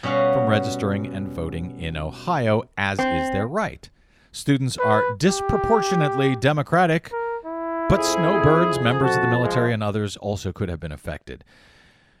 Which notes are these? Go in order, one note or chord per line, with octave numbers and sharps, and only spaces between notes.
B2 G3 C#4 F#4 F5
C4
B4
G4
A#4
E4
F2 G#4
F2 F3 F#4 A5
F3 G#3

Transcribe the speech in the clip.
from registering and voting in Ohio, as is their right. students are disproportionately Democratic, but snowbirds, members of the military, and others also could have been affected.